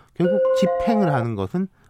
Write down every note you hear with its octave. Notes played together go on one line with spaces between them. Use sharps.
C5
C6
F5
G#5